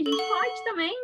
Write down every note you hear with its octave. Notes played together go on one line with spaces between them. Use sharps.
A4
C#6
F#5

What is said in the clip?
a gente pode também.